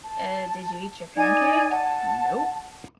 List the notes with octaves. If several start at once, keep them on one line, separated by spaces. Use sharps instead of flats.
A5
D#4 D5 G#5 G#6
F#5 A5